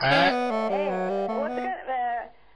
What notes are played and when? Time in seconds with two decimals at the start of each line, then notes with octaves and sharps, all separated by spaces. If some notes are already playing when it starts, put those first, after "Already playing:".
0.11 C#4
0.31 B3
0.51 A3
0.70 G3
0.89 F#3
1.10 G3
1.28 A3
1.48 B3